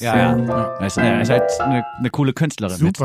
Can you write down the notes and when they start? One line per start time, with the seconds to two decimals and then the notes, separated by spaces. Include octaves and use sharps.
0.13 B2 A#3 A4 C5 G6 A6
0.47 C5 D#5 E5 A5 D6
0.97 A#1 F5 F6 G6 B6 E7
1.30 A#4 B4 D5 E5 F5 G5
1.59 F5 G#5 E6 F6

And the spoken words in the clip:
Ja, ja. Ja. Er ist, er ist halt eine, eine coole Künstlerin Super.